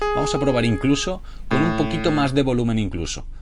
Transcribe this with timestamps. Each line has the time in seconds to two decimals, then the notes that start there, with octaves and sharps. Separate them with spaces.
0.01 G#4
1.51 A2